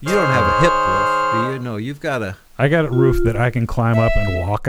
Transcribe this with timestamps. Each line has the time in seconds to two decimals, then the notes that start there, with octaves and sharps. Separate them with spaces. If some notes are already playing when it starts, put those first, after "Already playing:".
0.06 D#3 G#4 C5 C#5 C6 F6
2.93 F4
3.93 E5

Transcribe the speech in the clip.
you don't have a mm. hip roof, do you? No, you've got a I got a roof that I can climb up and walk